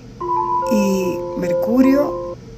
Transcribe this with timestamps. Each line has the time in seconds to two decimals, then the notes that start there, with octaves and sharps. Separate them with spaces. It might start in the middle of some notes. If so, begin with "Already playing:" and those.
0.21 F4 C6
0.28 B5
0.36 A5
0.45 B5
0.62 C5
1.02 F4
1.43 C5
1.84 F4 C6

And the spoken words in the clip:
Y Mercurio